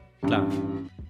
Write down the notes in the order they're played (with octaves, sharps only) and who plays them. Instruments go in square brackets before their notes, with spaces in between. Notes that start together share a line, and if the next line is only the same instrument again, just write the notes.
[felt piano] A1 G2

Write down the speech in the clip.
Klar.